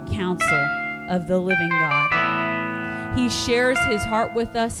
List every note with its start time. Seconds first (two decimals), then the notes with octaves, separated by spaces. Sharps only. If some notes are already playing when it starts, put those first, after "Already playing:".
Already playing: D2 C3 E3
0.41 E5
0.48 F5
1.51 G5
1.71 C5
1.91 D5
2.12 A2 E3 B3 E5
3.76 F5